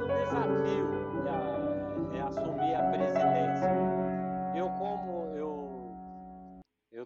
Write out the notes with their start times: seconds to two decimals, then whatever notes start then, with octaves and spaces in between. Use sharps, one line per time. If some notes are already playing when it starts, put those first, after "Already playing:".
Already playing: F#2 C#3 C#4 B4
0.09 C#5
0.30 C#3 G3 C#4 A4
0.50 G4
0.70 G2 G4
0.92 B4
1.13 E3 G3 C#4
1.33 D5
1.54 G2 D5
1.95 E3 G3 C#4
2.37 C#3 E5
2.58 F#5
2.79 F#3 C#4 E5
3.00 C#5
3.16 E5
3.20 C#3 F#5
3.62 F#3 C#4